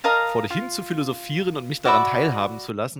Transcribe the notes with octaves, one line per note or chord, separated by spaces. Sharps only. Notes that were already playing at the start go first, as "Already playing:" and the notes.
A#4 D#5 F5 A5
F4
F#4 D5 E5 B5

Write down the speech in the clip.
vor dich hin zu philosophieren und mich daran teilhaben zu lassen.